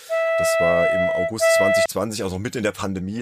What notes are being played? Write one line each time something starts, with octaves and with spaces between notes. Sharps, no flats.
E5
E5